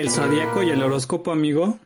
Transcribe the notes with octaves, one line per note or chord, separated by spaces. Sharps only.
A#2 B4
A#4
B4
A#3
C#4